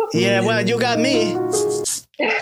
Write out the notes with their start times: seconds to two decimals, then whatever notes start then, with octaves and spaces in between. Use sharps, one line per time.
0.14 A#2 F#3 A#3
0.94 D#4
1.13 F4
1.34 F#4
1.53 G#4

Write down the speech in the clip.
yeah. Well, you got me.